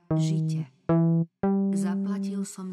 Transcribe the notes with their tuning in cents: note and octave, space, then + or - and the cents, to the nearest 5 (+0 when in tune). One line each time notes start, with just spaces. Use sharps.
D#3 +30
E3 +10
G3 +0